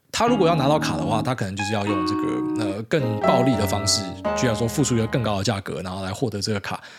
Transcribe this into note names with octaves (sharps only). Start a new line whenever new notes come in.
D#2 C#4
G#5
D#4 F#4
C4 D#4 G#4
F#3 A3 G4 E5
F#2 D4
D#2 G#3 F#5 A5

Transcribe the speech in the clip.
他如果要拿到卡的话，他可能就是要用这个呃更暴利的方式，就要说付出一个更高的价格，然后来获得这个卡。